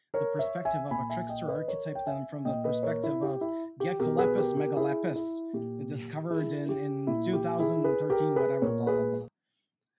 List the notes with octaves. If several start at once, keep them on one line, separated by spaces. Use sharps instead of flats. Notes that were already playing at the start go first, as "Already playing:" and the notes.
A#4 C#5
C#5 E5
E5 G#5
A#2 G#5 B5
E5 G#5
D#5 G5
B4 D#5
A#4 C#5
G5
E5 G#5
A#2 D#5 G5
B4 D#5
A#4 C#5
E4
G4
E4
G4
B2 G4 A#4
G#4 B4
G4 A#4
G4 A#4
E4 G#4
E4
A#2 G4
E4 G#4
G4
A#2 E4
G4
E4 G#4
G#4 B4
G4 A#4
G#4 B4
A#2 A#4 C#5
G#4 B4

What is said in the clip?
the perspective of a trickster archetype than from the perspective of Geckolepis megalepis, discovered in in 2013, whatever, blah blah blah.